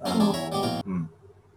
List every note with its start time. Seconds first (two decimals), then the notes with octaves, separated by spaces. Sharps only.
0.05 B3 C#4 A4 A#4 C5
0.20 G3 D4 G#4 D5
0.34 E4 C#5 E5 A#5
0.52 G3 G#3 B3 G4
0.63 A#1 E2 B2 F#3 F4 G5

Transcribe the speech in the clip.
あの、うん。